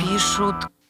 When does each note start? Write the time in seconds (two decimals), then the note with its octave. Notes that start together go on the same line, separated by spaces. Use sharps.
0.06 E2 E3 E6
0.21 D6
0.35 B5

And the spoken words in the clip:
пишут